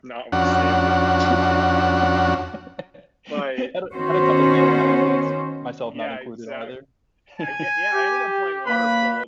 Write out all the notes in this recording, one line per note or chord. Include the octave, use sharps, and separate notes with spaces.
F2 C#4 D4 F#4 F#5
D#3 B3 C#4 F#4 C5
G#5
G4
F#2 A#3 B4 B5